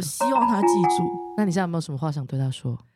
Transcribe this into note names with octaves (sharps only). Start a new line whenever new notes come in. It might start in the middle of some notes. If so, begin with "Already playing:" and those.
C#5 A#5 C6
A#5
A5 B5
F4 G#5 A#5
F#5 G#5